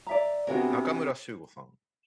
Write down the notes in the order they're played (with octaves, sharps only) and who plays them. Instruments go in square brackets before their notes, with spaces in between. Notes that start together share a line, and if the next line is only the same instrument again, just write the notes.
[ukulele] D5 E5 A#5
[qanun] C3 B3 D4 [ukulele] F#4 G#4 A#4